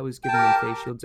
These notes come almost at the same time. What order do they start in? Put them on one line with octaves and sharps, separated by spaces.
G5 A5 A#4 G4